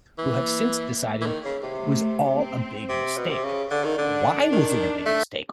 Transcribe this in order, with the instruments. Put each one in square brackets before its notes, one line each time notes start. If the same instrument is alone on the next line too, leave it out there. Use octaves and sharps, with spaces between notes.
[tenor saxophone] E3 [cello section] A#3
[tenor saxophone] E3
D#3
C#3
C3
[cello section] A3
C4
[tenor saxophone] C3
B2
C3
C#3
D3
D#3
[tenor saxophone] D3 [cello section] D4
[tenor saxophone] D#3
A3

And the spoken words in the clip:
who have since decided it was all a big mistake. Why was it a big mistake?